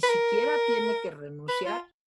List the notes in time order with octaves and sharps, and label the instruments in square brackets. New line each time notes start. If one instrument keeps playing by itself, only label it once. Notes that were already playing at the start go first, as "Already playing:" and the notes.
[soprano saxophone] B4
A#4
B4
F4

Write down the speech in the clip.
siquiera tiene que renunciar,